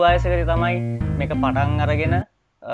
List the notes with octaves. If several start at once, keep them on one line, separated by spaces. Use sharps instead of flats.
A#1
A#2
G#1 E2 G#2 D#3
A1 C4
F2 A#2
F2 G#2 C3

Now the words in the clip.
අයසකති තමයි මේක පටන් අරගෙන